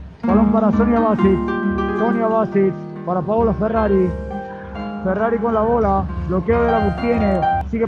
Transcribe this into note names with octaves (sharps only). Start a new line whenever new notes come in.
A#3
G#2 G#3
G#2 D4
D#4
G3 F4
G4
G3
G4
G#4
G4
G3
D#3
G2
G2
C5
G#2 A#4
G3 G5
G#2 F5
G#2
D3
F3
F3 D#5
G5
F5
F2 F5
D#5
F5
G5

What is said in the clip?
Balón para Sonia Basic. Sonia Basic para Paolo Ferrari. Ferrari con la bola. Bloqueo de la Buctiene. Sigue